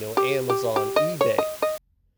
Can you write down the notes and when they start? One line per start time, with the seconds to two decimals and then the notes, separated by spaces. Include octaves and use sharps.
0.17 G4
0.50 G4
0.76 G4
0.96 D#5
1.21 C#5
1.38 D#5
1.62 D#5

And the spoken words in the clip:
know, Amazon, eBay.